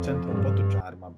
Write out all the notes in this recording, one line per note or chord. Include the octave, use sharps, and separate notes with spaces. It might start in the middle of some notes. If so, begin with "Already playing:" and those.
Already playing: F2
G2